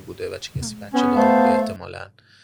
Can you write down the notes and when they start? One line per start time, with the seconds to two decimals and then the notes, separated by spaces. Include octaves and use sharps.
0.94 B3 C#4
1.15 A3 C5 F5 A5